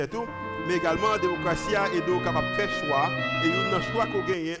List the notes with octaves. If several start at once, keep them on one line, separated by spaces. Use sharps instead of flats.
E3 C5
G2
A3
E3
A3
F#1
F#1
D#3
D#2
D#2
A3
A3
F#3 D#5
B2
F#3
F#3
C4
F#3
C3
C4
B2 E5
B2
A3
C2
B2 D#5
D#4
B2